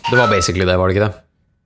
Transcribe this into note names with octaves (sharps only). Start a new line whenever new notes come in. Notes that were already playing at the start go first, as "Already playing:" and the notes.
A#5
F#6
E6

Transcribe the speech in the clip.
Det var basically det, var det ikke det?